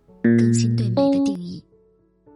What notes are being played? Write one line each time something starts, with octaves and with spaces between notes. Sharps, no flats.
A#2
C#4